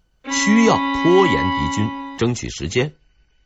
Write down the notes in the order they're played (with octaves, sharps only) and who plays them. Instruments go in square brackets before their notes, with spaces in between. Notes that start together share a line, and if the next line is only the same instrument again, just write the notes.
[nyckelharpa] C#4 B5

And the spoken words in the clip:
需要拖延敌军，争取时间。